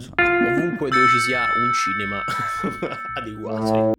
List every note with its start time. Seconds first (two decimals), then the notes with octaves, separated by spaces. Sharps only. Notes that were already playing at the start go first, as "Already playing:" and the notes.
0.19 F4
0.92 E6 G6 A6 C#7
3.46 A2